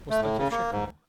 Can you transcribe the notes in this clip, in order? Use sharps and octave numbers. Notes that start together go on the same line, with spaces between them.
A3
A2
C#3
A#3
G#2